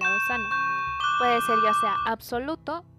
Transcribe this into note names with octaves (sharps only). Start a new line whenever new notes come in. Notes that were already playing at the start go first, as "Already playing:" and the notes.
C#6 G6 E7
C#6 G6
D6 F#6 G7
D6 F#6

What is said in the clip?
lado sano. Puede ser ya sea absoluto